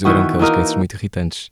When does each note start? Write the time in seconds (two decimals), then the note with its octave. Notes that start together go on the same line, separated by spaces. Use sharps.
0.05 D#3 E3 B3 F#4
0.39 E3 A#3 D#4 A#4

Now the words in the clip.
Eu era um daquelas crianças muito irritantes.